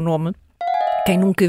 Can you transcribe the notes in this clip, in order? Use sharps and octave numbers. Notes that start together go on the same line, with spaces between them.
F5
F#5
G#5
D#5
E5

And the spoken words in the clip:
nome. Quem nunca